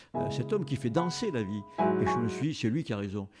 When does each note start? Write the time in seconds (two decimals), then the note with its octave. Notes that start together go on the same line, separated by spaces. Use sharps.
0.14 C#3 G#3 B3 E4 E5 G#5
0.97 F#5 B5
1.78 G#2 F#3 E4 E5 G#5
2.06 G#5 C#6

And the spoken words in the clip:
euh, cet homme qui fait danser la vie. Et je me suis dit, c'est lui qui a raison.